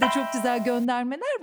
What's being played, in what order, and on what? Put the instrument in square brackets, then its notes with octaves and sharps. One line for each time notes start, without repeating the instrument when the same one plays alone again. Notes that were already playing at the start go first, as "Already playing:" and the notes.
[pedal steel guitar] D#5 E5 G5 B5 C6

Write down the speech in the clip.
de çok güzel göndermeler